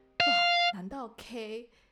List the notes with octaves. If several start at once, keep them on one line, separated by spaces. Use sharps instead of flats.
F5